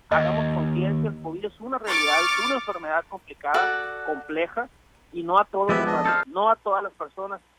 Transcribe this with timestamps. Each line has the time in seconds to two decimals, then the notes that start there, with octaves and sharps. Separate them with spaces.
0.12 D#2 D#5
1.89 C#6 D6 F6 A6
3.54 F#4 A4 D5 F#5
5.69 F3 G#3 B3 G4 B4 E5
5.87 D4 D#5
6.06 A4 C5 F5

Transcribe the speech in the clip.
Hagamos conciencia, el COVID es una realidad, es una enfermedad complicada, compleja y no a todos les va bien. No a todas las personas